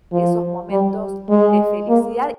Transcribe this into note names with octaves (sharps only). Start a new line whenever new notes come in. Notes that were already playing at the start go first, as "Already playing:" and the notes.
F3
G3
G#3
A#3